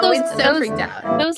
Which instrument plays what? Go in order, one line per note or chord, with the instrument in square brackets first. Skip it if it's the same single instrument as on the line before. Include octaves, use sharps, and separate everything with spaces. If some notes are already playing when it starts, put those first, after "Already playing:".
Already playing: [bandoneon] E4
E2 D3 A3
E2 D3 A3
A2 E3 G3 A#3 E4